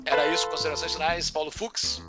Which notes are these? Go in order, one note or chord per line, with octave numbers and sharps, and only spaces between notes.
F4 A4 B4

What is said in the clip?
Era isso, considerações finais, Paulo Fux.